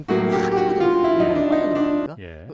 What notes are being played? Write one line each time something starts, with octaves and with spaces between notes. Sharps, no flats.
A2 F#3 A#3 F#4
G4
G4
F#4
F4
E4
D#4
D4
D#4
D4